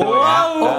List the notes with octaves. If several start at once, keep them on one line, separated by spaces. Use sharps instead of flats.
G#5
G5
C#6